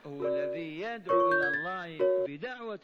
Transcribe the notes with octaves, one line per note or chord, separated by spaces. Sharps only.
F#4 A#4 D5
F4 A#4 C#5 C#6
C#6
G6
G#6
A6
F#4 A#4 C#5